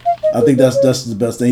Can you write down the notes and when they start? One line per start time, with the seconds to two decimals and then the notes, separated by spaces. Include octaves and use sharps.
0.06 F5
0.23 D#5
0.41 A#4
0.58 C5
0.75 C#5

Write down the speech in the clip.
I think that's that's the best thing.